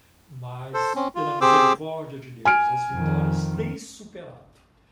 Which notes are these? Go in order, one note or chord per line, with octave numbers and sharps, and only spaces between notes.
A4 C5
C4 C#4
F4
C4 G4 G#4 C5 D6 E6
G#5 F6 D7
F2 D#3